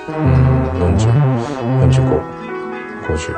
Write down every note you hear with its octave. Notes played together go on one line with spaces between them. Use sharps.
D#3
C3
G2
A2
A#2
D3
C3
A#2
D3
C3
A#2
C3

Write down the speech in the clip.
うん、40、45、50。